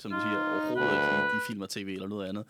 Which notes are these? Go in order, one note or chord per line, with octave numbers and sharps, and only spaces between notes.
D#4 F4
D2 B4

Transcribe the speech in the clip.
som du siger, overhovedet i, i film og tv eller noget andet.